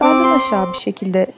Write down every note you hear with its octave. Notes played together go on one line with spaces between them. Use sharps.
C4 D6
C6